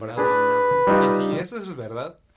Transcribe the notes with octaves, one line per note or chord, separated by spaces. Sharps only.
D4 G#4 B4
G3 D#4 F4